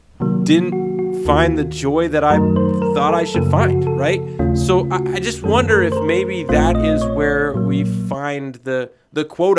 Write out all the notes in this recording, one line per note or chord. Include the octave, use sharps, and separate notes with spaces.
C3 D#3 F#3 A#3
F#4
F#4
D#2 D#3 A#3 F4
F#2 D#3 F#3 A3 D#4 A#4
C5
A#4
A4
F#2 C#3 F3 A#3 A4
F#4
A4
D#2 C#3 A3 C#4 F4
F#4
F#2 D#3 A3 C#4 A4
A#4
C5
A#4
A#1 A#2 A3 C4 F4 C5
D#5
C#5
A#2 F#3 A#3